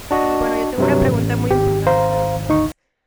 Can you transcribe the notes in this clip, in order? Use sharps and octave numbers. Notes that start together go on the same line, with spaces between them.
D4 F#4 D#5
G2 C3 F#3
A1
G#1 G4
C5 F5 A#5
D2 D#4 C#6